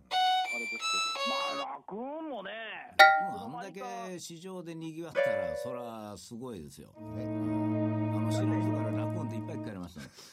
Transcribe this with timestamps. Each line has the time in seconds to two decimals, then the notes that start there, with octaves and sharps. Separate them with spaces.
0.10 F#5
0.46 D7
0.81 E6
1.17 C#5
2.99 D#5 G5 F6 A#6 B6
5.15 B4 C#5 D5 F5
6.98 A2 D#4